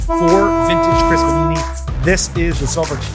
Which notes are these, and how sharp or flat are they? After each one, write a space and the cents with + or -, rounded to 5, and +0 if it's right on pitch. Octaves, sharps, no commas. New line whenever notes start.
E4 +10